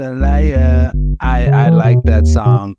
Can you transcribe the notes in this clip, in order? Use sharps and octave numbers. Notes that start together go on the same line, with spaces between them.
C2
D#2
G1
A1
C#3
E3
B2
D#2
B2